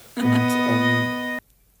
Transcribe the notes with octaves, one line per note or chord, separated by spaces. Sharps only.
B3 D#5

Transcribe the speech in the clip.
Und ähm,